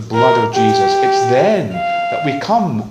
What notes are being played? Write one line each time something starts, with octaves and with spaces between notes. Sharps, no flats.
A#4
G4
F5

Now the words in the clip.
blood of Jesus, it's then that we come